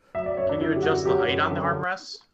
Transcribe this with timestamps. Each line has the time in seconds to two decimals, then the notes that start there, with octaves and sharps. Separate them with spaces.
0.15 F#3 E5
0.26 D5
0.37 F#2 C#5
0.49 D4
0.61 D3 E4
0.76 G4
0.82 F#2 F#4
1.05 F#3 G4
1.28 F#2
1.51 D3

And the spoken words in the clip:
Can you adjust the height on the armrests?